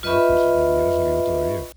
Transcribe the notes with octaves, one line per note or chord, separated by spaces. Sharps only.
F4 B4 D#5 E5 B5 C#6